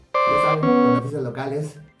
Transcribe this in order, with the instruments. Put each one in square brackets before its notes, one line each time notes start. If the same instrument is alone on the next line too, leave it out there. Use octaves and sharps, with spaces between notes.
[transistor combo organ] C5 D5
[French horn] B3 [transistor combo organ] C#4